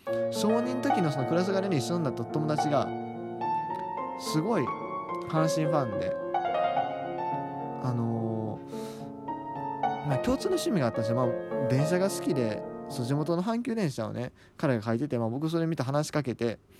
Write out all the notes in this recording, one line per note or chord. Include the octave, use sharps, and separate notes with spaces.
A#2 C#5
A3
D#5
A#2
D#4 F#5
A#2
A3
A#2
F3
A#2
A#3 F#5
A#2
F3
D#3 A5
F#3 A#5
C4 C6
A3 C6
D#3 C6
C#6
F#3
F3 C6
C4 C#5
F3 C5
D#4 C#5
F3
F#5
C4 F5
D#5
F5
C#3 F#5
F3
A5
C#3
A#3
C#3
F3
C#3
A3
C#3
D#4 A#5
C#3 A5
A3 F#5
F3 D#5
A3
D#5
F3
D#4 C#5
F3 C5
A3 C#5
C#3 D#5
F3
D#4
A#3
C#3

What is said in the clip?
小2の時のそのクラス替えに一緒になった友達が すごい阪神ファンであのー、まあ共通の趣味があったんですよ。まあ電車が好きでそう地元の阪急電車をね彼が書いてて、まあ、僕それ見て話しかけて